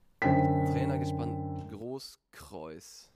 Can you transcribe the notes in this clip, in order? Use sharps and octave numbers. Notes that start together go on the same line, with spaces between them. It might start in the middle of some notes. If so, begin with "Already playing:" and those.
F#2 D3 C5 G5 B6